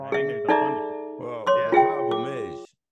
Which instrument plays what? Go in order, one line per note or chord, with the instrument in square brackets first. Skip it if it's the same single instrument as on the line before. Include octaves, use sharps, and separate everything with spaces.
[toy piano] G#4 E5
D#4 A4 D5 E5 A#5 D6
C#5 C6 D6
F4 G#4 E5 G5
D6